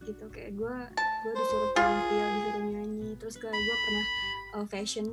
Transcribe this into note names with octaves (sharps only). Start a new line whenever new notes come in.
A5
C5
F4 G#4
B5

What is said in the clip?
gitu. Kayak gue gue disuruh tampil disuruh nyanyi. Terus kayak gue pernah uh, fashion